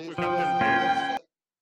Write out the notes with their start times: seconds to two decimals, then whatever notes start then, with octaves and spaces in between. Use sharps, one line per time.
0.18 F3 G5
0.61 A#3 C#4 F4